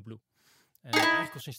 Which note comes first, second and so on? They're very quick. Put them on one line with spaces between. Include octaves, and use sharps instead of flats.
D#4 G#4 G4 E4